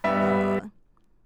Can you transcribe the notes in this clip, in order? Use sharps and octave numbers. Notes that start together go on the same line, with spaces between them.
G2 G3 B3 E5